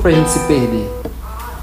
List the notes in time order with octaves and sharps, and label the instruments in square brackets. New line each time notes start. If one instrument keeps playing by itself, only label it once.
[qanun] B3 E5 G5 A5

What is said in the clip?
para a gente se perder.